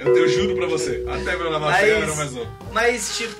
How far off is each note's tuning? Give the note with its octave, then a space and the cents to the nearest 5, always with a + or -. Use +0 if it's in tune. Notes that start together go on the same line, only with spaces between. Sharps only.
F#4 +0 B4 -25